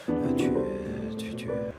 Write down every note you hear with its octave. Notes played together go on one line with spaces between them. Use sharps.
E2 B3 D4
C3 C4 E4
E2 D4 F#4
G3 A4 C5
G3
A2
A3
A3
B2
A2 B4 D5